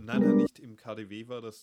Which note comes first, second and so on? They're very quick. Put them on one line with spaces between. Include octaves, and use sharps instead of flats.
G#3 B3 G3 A#4 D4